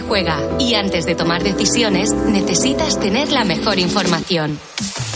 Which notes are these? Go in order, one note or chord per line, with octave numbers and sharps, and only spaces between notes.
E4 A4 C#5 E5
E4 A4 C#5 E5
E4 B4 D5
E4 B4 D5
D4 G#4 B4
D4 G#4 B4
G#3 D4 G#4
G#3 D4 G#4
B3 E4 G#4 C#5 E5
B3 E4 G#4 C#5 E5
A3 C#4 F#4 B4
A3 C#4 F#4 B4
G#3 C#4 F#4 A4
G#3 C#4 F#4 A4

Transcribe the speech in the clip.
juega y antes de tomar decisiones necesitas tener la mejor información